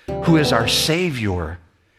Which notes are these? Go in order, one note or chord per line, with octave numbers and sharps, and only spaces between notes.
D2 C3 F3 G3
C4
A3
B3
C4